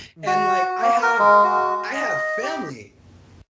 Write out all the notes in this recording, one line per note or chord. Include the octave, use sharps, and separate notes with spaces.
F#4
A#3
A#4
G#3
F#4
D#5
G4